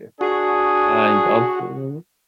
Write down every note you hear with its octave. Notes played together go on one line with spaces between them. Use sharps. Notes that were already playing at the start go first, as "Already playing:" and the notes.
D4 F#4 G#4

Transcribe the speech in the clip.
Ju. Nej, inte alls.